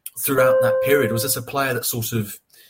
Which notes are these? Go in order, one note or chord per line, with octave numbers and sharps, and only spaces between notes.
C5